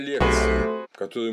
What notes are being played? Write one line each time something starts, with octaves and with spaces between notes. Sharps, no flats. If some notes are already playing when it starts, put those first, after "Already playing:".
B1 C3 A3 F#4 G#4 B4